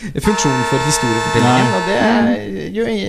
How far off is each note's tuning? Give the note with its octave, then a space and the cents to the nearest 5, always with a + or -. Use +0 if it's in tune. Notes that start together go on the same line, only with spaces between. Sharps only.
A3 -20 A#4 +0 A5 +0